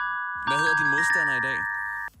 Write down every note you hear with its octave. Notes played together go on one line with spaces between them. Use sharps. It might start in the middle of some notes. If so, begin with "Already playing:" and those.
Already playing: B5 D6 F#6 G#6
A#5 D6 G6
G6
G#6
G#6
A#6
A6